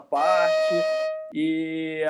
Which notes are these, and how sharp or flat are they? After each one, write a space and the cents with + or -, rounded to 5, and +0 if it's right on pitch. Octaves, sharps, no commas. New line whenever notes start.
D#5 +15